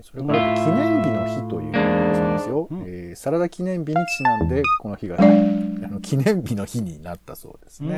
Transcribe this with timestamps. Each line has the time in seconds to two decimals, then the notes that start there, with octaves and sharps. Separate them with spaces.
0.30 A2 F4 E5
1.74 E2 G#2 G#3 A#3 D4
3.96 F5
4.08 E7
4.25 A5
4.41 E2
4.64 D#6
5.18 F#3 G#3 D4 D5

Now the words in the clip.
それからあと記念日の日ということだそうですよ。うんえーサラダ記念日にちなんで、この日が、 あの、記念日の日になったそうですね。